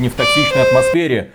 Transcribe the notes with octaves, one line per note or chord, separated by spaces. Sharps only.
D5
C5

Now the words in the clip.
не в токсичной атмосфере.